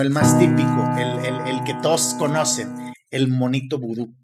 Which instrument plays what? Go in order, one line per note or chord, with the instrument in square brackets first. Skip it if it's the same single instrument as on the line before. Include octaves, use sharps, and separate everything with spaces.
[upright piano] B2 D#3